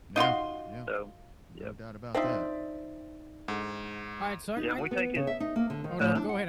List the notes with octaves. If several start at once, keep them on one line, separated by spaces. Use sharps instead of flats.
D#4 F4 F#4 C6
C4 D4 D#4 F4 C5 D5 E5
G#2 D3
D#4
F#4
B3
C#3
E5
D#4
A#3
D3
D#3
A2
D4
F#5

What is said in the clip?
Yeah, yeah, So no yeah. doubt about that. All right, so I- yeah, I- and we taking oh no, uh, go ahead.